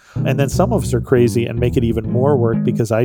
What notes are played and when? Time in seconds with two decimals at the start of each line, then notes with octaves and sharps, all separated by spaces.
0.16 B2 D#3 A3
0.51 C#2 B2 F#3
1.17 G2
1.57 D1 E2 B3
2.04 A2 E3 G#3
2.53 D#3 G#3 A3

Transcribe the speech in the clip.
And then some of us are crazy and make it even more work because I